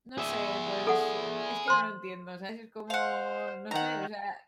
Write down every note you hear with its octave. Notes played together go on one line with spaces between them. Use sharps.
G#4 E5
A4 F#5
C5 C6
C5 F5 F#5
D#3 F#5 A#5